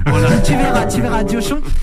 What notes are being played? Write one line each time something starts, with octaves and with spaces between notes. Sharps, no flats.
G2 B4
D5
E3 G3
F#5
C#2 D5
C#3 G3